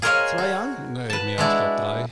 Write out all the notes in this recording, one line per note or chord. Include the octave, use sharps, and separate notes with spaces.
G#4 A#4 C5 C#5 D#5 F5
F#4
B4 A5
G#3 D4 E4 F#4